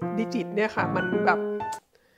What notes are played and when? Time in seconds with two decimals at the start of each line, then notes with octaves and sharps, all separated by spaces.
0.01 F3
0.77 A1
0.99 F#6
1.12 G#3
1.60 A5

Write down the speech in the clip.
digit เนี่ยค่ะ มันแบบ